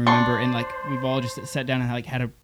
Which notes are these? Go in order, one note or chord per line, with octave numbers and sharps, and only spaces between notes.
D4 C5 C6 C#6